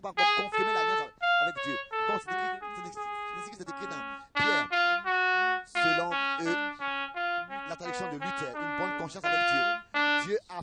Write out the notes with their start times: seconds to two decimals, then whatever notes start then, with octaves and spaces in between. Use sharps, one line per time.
0.18 G#4
0.53 A4
1.22 F5
1.57 C#5
1.92 A4
2.27 F#4
2.62 G#4
2.97 G#4
3.67 C#4
4.36 D4
4.71 F4
5.06 F#4
5.75 F4
6.11 C#4
6.46 D4
6.81 C#4
7.16 F4
7.50 C#4
7.85 B3
8.21 C#4
8.55 D4
9.24 F4
9.95 D4